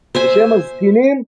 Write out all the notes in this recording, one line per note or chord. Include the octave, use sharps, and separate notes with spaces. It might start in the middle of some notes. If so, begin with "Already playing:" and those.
C5 E5 G#5